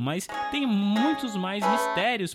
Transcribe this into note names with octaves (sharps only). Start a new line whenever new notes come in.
G#3 C#4 G#4
G#3 C#4 G#4
A3 C#4 G#4 B4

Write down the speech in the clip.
mas tem muitos mais mistérios